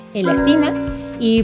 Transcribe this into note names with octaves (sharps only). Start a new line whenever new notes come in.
C#4 F#4 B4 D5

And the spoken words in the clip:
elastina y